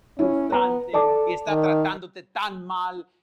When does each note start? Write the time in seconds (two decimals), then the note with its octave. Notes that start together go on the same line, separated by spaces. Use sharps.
0.19 C#4 E4
0.52 B3 A#5
0.94 A4 D5 A5 D6
1.49 D#3